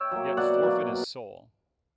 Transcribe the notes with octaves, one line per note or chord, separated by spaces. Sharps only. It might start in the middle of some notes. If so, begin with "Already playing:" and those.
Already playing: C#5 E5 G5
F#3 A#3
B2 D5 F#5
F#3 A#3
B2